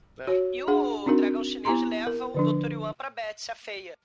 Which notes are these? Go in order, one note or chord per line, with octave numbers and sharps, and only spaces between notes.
F#4 C#5
D4 G#4 F#5
C4 D4 D#4 F#4 A#4
B3 E4 G4 A#5 C6
A#4
D3 F3 D4